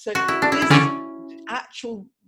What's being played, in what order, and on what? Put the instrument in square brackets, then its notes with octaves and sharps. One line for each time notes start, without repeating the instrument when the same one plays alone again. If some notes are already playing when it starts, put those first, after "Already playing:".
[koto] F#4
E4
D4
E4
E4
[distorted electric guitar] D3 [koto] C#4